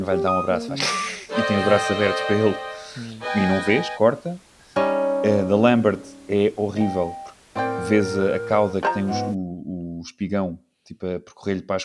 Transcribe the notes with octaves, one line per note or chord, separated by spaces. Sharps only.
G4
D#6
A#3
C#3
D6
A4 C5 D5 D#5 G5
B4 D#5 G5 G#5
G3 C#4 D#4
D#5 F#5 G5
A2 C4 A#4 D5 F#5 G5
F3 C5 A#5
G#2 B3 F#5